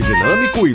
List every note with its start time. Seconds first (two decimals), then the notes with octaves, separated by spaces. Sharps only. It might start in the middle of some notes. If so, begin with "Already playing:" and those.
0.03 C#5
0.13 A#5
0.24 C5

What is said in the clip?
dinâmico e